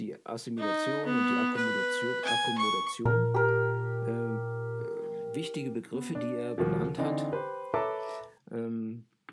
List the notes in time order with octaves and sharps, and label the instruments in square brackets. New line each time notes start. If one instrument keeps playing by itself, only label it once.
[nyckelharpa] D#4
B3
B4
G#5
C#6
[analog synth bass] A#2 [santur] A#4
[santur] G4 A#4
[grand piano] B3
D4
D#2 B2 F3
D3 E3 C4 D4 D#4
G4 B4 C5
A4 B4 C#5 E5 A#5 D6